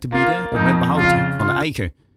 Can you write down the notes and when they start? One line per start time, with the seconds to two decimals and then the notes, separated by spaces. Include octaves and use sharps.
0.12 A#3 F4
0.55 F2 D#4
0.97 C#3 F4
1.39 F4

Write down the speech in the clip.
te bieden om met behoud van de eigen